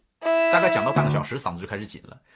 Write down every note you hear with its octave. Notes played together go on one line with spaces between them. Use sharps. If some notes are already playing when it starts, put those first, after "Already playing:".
E4 E5
D2